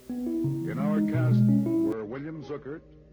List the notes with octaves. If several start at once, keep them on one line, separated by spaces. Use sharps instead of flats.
B3
E4
C#3
E3
G#3
D#4
B2
G#3
C#4
E4